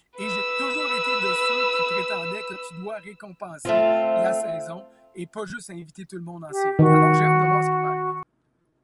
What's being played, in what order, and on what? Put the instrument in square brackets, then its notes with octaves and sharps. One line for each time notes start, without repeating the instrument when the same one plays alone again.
[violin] B4 E6
[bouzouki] A3 C4 F4
[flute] G4
[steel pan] D#3 [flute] F#4